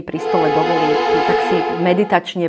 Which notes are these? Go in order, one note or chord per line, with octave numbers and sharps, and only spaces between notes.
B3 F4 G#4 A4